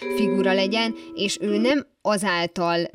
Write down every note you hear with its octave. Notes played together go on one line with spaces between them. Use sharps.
B3 G4 G#4 A#4 C5 C#5
E4
D#4 F4 D#5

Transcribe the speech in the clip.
figura legyen, és ő nem azáltal